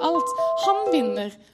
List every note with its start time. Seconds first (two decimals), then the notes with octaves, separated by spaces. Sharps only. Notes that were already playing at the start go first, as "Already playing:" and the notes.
Already playing: B4
0.15 C6
0.38 E5
0.63 G5
0.86 B4